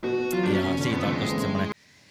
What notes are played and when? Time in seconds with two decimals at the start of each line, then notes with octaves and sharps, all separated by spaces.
0.04 B2 F#4
0.19 B3
0.33 F#3 F4
0.43 B2 D4
0.53 C#4
0.63 F1
0.78 D3
0.92 F2 B3
1.02 D3 A3
1.12 G#3
1.21 A1
1.36 A2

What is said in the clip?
Ja siitä alkoi sitten semmoinen